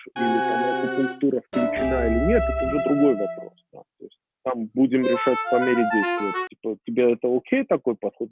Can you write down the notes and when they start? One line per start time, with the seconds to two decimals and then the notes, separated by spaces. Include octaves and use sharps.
0.16 C3 F#4 G#5
1.53 D#2 D4 E5
1.76 D1 C2 G4 G#4 E5
2.64 F3
5.02 C5
5.15 A4
5.30 A4
5.46 F5
5.61 B4
5.75 F5
5.90 A5
6.02 F4
6.17 A4
6.34 F#4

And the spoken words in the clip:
или там акупунктура включена или нет, это уже другой вопрос. Да? То есть там будем решать по мере действия. Типа, тебе это окей такой подход?